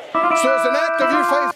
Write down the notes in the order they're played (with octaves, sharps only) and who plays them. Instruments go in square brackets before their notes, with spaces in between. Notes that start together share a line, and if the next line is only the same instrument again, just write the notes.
[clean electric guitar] E4 [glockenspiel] D6
[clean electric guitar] F4
[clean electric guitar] E4 [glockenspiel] D7
[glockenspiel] F#6
G6
G6
G6
[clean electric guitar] E4
[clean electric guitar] F4 [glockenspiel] D6
[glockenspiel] A5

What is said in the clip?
So it's an act of your faith.